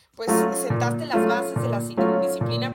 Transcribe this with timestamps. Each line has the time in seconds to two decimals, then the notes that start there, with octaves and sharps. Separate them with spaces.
0.27 F#3 A3 C#4 F4
0.70 A#2
1.13 F#3 A3 C#4 F4
1.56 A#2
1.97 F#3 A3 C#4 F4
2.41 A#2